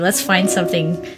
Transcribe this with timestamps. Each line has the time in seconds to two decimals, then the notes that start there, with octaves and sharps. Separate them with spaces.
0.06 C4
0.13 C#4
0.25 D4
0.35 D#4
0.42 F#4
0.47 F4